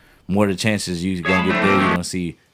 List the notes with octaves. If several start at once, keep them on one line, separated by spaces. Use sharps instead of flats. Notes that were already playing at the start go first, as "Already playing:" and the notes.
G#4 C#5 E5 F5 A5
G#3 B5
D3 F#3 A3 C4 E4 C5
B1 F3 A#3 C4
E3 F3 G#3 A3 B3